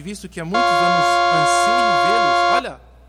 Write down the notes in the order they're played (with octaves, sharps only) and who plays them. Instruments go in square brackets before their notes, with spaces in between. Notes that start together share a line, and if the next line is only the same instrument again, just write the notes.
[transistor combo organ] F4 C#5 F5